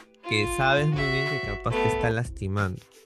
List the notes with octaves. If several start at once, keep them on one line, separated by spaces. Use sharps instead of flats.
F4
F#4 E5
A3 B3